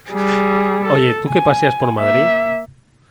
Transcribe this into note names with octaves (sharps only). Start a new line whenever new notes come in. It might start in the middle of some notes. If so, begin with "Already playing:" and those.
G3 G#4
A4
G#5
A#3 E5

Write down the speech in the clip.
Oye, tú que paseas por Madrid,